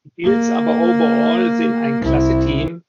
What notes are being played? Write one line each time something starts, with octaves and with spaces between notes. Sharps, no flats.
A#3
C2 E4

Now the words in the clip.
Bills aber overall sind ein klasse Team.